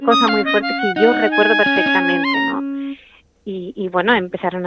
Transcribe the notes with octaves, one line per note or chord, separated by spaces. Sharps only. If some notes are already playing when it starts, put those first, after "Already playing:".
Already playing: C#4
D#6
F5
D#5
F5
F#5
D#4 F#5
G#5
C#4
D#4
C#4
C6
A#5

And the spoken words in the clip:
cosa muy fuerte que yo recuerdo perfectamente, ¿no? Y, bueno, empezaron